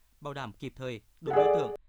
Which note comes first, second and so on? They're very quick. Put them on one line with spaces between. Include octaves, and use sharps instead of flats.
A4 F#5 G#4 D5